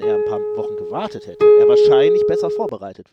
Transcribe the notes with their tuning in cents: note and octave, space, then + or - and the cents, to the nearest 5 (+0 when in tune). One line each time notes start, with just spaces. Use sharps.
G#4 +30
G#4 +20